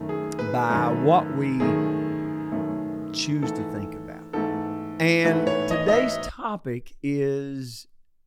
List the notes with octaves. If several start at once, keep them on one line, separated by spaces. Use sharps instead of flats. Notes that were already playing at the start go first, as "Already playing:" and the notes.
Already playing: F#2 D#3 A3
G#4
B4
F#2 D#3 A3 A4
F#2 D#3 A3 G#4
F#2 D#3 A3
G#2 E3 A3 A4
G#2 E3 A3 A4
G#2 E3 A3 B4
C#5
D#5
D#5
E5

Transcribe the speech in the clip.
by what we choose to think about. And today's topic is